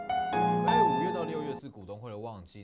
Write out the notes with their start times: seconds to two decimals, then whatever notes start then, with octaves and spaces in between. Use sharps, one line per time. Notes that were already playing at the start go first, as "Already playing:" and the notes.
Already playing: G#3 F5
0.09 F#5
0.32 A#2 F3 G#3 G#5
0.68 A5